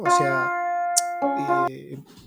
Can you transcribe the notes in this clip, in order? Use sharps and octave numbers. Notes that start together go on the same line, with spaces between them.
F4
C#4
F4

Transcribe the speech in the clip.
O sea, eh,